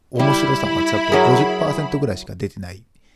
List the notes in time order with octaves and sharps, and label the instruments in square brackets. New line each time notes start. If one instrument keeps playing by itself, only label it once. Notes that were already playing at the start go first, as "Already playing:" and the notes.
[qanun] G3 [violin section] E4 B5
[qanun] F#3 A#4 [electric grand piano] G#4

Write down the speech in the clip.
面白さがちょっと50%ぐらいしか出てないっ